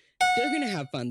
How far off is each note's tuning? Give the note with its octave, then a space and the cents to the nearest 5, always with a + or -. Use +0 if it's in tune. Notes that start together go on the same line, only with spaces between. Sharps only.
F#5 -20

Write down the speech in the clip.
they're going to have fun.